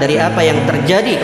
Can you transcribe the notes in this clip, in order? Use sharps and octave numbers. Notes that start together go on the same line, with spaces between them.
A2
C#3 A#3 B3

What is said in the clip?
dari apa yang terjadi